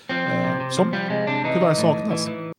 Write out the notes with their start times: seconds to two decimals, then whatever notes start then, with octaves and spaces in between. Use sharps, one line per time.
0.09 F3 C4
0.27 F3
0.44 C3
0.60 C3
0.77 F3
0.93 F3 G3
1.10 C3 G#3
1.27 C3 D4
1.44 E3 D#4
1.61 E3
1.78 A2
1.94 A2
2.11 E3
2.27 E3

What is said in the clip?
Eh, som tyvärr saknas.